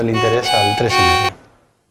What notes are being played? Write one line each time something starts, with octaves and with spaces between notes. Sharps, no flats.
F#4
F#5 G#5
F#4 G5